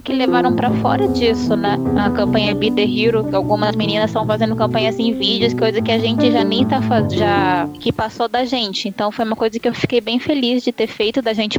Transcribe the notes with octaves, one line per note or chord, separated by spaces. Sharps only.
C4
F3
A2
A1
C4
E2
B3
E3
C3
E2
B3
C2
D4
B3
B2
C2
D4
B1
A3
E3
A2
B1
A3
B2
G4
C4
G3
B2
G4
A2
A2
D4
G3
A2
A2
G1
F3
D3